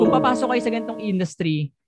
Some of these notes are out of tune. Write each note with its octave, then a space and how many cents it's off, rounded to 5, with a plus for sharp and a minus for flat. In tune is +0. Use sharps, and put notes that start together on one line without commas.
A3 +10 D#4 -5 C#5 +0